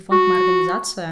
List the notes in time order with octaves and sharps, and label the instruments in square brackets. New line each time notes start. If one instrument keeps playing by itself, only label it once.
[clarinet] F#4